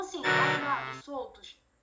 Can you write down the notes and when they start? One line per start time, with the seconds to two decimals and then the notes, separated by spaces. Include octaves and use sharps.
0.23 B2 D3 F#3 F#4 A#4 A6
0.57 C3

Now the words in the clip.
assim, largados, soltos,